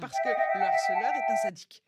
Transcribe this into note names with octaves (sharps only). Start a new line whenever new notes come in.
E5 G5
D#5 F#5
E5 G5
E5 G5
F#5 A5
E5 G5
E5 G5
F#5 A5
E5 G5